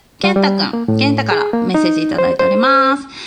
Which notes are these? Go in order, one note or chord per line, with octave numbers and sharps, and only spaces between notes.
G3
G3
A#3
A2
G#4
A#3
D#4
C5
C5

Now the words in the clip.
健太くん、健太からメッセージいただいております。